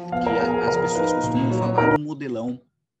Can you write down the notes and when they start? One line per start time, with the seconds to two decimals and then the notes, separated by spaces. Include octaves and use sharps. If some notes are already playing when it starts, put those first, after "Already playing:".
Already playing: F3
0.12 B3 F5
0.26 A#4
0.40 B3 G#4
0.54 G#4
0.68 F3 A#4
0.95 D#4 B4
1.23 A#2
1.51 F#3
1.78 D#4 A#4